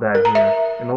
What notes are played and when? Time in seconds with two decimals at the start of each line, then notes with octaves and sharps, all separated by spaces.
0.15 A#4
0.25 A#5
0.35 E5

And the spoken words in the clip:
that here, in a